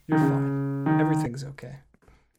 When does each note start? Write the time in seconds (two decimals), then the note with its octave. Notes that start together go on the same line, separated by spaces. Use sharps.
0.12 D#3
0.21 C#3
0.86 D#3